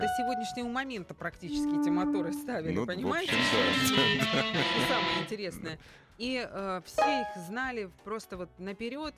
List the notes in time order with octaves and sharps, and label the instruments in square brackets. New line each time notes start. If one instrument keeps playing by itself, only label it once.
[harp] F#5
[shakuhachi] D4
[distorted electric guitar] F#2 D3
C4
G#4 B5
A3
E3 F3
[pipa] D#5 G#5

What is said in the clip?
до сегодняшнего момента практически эти моторы ставили, Ну, понимаете? в общем, да. что- да, да. что самое интересное. И э, все их знали просто вот наперед.